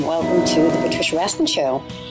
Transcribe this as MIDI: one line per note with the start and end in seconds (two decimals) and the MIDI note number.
0.21 1.00 40
0.21 1.00 48
0.21 1.00 54
0.21 1.00 63
0.21 1.04 76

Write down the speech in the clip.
Welcome to the Patricia Raskin Show.